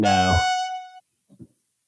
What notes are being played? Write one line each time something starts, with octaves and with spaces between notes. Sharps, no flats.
F#5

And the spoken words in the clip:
No.